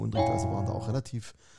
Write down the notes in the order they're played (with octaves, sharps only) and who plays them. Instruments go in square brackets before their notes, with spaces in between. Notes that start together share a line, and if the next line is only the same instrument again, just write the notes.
[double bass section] F#2 A#2 [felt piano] E4 C#5 [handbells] F5 G5 G#5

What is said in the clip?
Unterricht, also waren da auch relativ